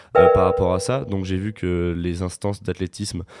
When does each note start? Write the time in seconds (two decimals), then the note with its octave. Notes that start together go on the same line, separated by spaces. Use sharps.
0.15 A#4 B4 D5 E5 G5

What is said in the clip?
euh, par rapport à ça. Donc j'ai vu que les instances d'athlétisme